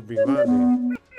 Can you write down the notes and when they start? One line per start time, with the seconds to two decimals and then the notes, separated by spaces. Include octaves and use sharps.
0.16 C#5
0.26 C#4
0.36 D5
0.46 B3